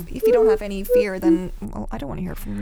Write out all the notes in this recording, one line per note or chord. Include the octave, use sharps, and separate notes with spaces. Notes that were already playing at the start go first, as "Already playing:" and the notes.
A4
B4
A4
B4
E4